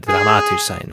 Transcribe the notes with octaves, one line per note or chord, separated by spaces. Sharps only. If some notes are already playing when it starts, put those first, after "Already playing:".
G#4